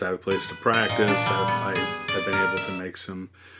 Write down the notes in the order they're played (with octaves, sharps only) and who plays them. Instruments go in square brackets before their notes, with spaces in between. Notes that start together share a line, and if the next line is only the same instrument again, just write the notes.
[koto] B4
D#5
A#2
D4
G3
B3
G#4
D5
A#4
E5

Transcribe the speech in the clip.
I have a place to practice. I, I have been able to make some